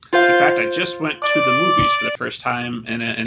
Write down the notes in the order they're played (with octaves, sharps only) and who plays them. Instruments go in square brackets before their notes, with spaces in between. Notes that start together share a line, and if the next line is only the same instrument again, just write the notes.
[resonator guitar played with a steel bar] F4 C5 F5
[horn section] D5